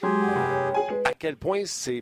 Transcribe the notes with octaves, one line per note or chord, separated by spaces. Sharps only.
F#3 G#3 G4 G#4 G5 C6
F#5
F1
C#5 G5
G#4 G#5
G#3 B4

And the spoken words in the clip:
Euh, à quel point c'est.